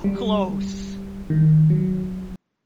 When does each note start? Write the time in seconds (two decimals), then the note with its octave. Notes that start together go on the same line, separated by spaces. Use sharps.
0.04 G3
1.30 D#3
1.70 F#3